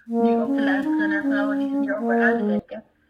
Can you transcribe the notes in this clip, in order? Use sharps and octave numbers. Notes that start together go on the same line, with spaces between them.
A#3
C#4
D#4
C#4
A#3
G#3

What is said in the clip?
nu ook te luisteren naar vrouwen die zich hierover uitspreken.